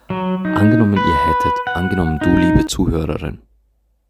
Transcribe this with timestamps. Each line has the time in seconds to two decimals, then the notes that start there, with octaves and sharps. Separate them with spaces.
0.10 F#3
0.45 D#4
0.96 B4
1.67 F#5
2.21 D#4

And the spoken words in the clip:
Angenommen, ihr hättet, angenommen, du, liebe Zuhörerin,